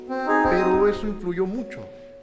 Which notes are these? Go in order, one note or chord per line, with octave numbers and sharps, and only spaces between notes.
C4
D#4 G#4
C4
D#4 D#6